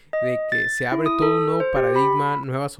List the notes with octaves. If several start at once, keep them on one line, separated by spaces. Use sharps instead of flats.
D#5
A6
E4
D#6
A4
C5
G4
B5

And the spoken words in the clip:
de que se abre todo un nuevo paradigma, nuevas